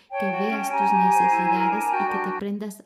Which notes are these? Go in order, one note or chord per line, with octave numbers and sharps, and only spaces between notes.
C#5 G5 A5
F#4
C#4
G4 G#5 A#5
G4
C5
E4
A#4
D4
F#4 G5 A5
D4 G5 A5